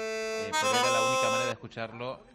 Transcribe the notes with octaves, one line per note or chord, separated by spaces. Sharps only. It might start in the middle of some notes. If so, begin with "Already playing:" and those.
Already playing: A3
D#4
C4
B3
C4